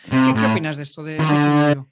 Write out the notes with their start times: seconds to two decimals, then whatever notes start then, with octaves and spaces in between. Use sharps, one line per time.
0.12 C3
0.35 A2
1.20 D#3
1.29 D3